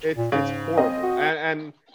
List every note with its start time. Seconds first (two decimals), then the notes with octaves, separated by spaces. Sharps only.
0.17 A#2
0.32 G#2 C#3
0.78 C4 D#5
1.03 F#4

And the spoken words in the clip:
It's it's horrible. And and